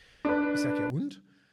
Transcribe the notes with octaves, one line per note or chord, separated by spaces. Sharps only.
D4 B4